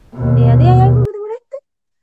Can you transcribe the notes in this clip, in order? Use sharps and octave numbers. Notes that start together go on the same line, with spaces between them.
D#2 B2